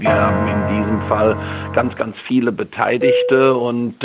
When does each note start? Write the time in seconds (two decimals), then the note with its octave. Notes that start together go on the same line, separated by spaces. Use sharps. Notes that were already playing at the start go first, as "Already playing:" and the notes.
0.05 F#1 G#2 E5
3.01 B4